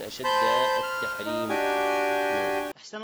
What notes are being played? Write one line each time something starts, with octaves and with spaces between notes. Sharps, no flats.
C5 A5 B5 C6 G6
F6
D#4
D4 F#4 G4 G5 G#5